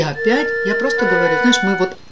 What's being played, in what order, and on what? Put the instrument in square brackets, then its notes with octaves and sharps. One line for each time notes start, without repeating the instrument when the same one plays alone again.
[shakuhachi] A#4 [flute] A6
[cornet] B4 [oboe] F#5